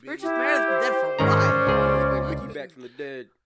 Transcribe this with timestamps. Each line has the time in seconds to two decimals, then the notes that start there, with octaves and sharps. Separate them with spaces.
0.22 E4 G4
0.70 C5
1.19 G#2 D#3 C#4 D5 A#5
1.67 C#2 G#4